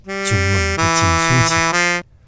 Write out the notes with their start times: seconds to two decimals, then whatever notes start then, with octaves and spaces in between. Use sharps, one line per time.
0.07 G3
0.78 E3
1.49 E3
1.72 F3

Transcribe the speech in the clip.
就猛地紧缩起来。